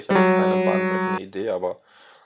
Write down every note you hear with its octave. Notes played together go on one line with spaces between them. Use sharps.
G3
F#3